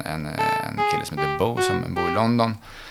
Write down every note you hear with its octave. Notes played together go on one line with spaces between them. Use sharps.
A4
G#4
G4
F#4
G4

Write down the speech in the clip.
en, en kille som heter Bo, som bor i London.